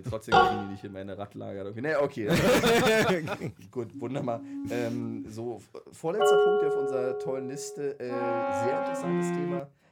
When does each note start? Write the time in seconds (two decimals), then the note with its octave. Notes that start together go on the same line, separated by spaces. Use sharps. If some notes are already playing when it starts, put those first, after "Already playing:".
0.32 F#4 G4 A#4
3.94 C#4
6.18 G#4 D5 F#5 C#6 F6 F#7
8.10 C4 C#4
9.01 F3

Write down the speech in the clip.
trotzdem kriegen die nicht in meine Radlager. Okay, nee, okay. Gut, wunderbar. Ähm, so, vorletzter Punkt hier auf unserer tollen Liste. Äh, sehr interessantes Thema.